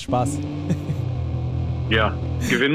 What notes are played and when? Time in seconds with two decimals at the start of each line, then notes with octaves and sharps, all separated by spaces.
0.08 F#2 C#4
0.26 D3 D4
0.43 F#2
0.62 D3
0.79 F#2
0.97 B2
1.15 E2
1.33 B2
1.50 E2
1.68 B2
1.86 E2
2.04 B2
2.22 E2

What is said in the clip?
Spaß. ja, Gewinnen